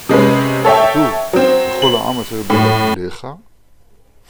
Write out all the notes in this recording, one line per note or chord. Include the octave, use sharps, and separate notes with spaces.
C3 G#3 C#4 B4
A4 C#5 E5 G5
F#3 C4
F#7
A2